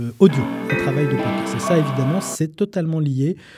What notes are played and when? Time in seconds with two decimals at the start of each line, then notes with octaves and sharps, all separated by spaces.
0.29 B1 G3 A#3 C#4 A4
0.70 C4 F4 C5 G6 B6 D#7
1.19 C3 A#3 E4 D#5 G5
1.63 E5 C#6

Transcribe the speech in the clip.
audio, un travail de podcast. Et ça, évidemment, c'est totalement lié